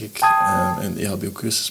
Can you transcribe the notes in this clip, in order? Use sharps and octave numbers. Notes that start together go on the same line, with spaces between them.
G5 A5 D#6 G#6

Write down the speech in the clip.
ik, eh, in de EHBO-cursus.